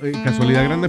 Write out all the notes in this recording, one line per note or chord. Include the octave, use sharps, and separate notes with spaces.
A3
A3
A#3
C4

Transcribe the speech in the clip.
eh, casualidad grande